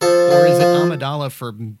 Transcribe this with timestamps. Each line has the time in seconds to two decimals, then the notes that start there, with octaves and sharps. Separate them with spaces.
0.01 F3 A4
0.31 F3
0.60 F3